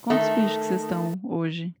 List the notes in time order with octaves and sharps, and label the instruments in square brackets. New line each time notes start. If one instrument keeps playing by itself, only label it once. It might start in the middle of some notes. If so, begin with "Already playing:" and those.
[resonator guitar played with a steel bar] D#3 A3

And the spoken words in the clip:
Quantos bichos que vocês estão hoje?